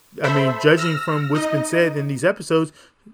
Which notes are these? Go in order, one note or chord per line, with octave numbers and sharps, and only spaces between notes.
A4 C5 E5 B5
E6 F6 A#6
D#4 D#5